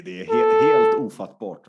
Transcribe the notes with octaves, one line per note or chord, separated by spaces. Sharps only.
A4